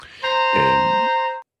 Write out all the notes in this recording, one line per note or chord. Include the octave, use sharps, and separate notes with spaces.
C5 A#5